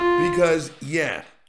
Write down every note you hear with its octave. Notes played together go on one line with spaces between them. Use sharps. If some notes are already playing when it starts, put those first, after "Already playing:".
Already playing: F4